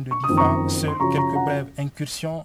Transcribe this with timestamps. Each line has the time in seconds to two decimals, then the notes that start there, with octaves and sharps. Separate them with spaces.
0.11 C#6
0.24 D#6
0.29 F#1 F2 D#3
0.37 A#5 C#6
0.88 C6
1.00 F#2 C#3 F3 A#5 C#6
1.17 A#5 C#6
1.35 F#5 A#5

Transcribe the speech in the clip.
de Difa. Seules quelques brèves incursions